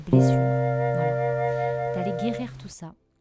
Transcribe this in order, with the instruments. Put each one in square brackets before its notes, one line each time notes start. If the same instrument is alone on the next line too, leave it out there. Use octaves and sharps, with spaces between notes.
[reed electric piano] C3 [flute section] A#4 D5 F5